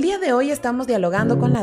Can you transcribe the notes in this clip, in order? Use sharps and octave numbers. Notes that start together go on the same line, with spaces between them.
C#3 F3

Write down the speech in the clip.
día de hoy estamos dialogando con la